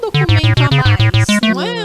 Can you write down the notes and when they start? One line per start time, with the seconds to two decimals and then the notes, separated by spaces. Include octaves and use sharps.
0.14 D3
0.29 G#2
0.44 A2
0.57 B2
0.71 C#3
0.85 G#2
0.99 A2
1.14 A2
1.29 G#3
1.43 A3